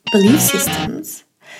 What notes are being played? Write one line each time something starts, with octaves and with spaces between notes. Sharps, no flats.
A#5
B1
C#4
F2 D#3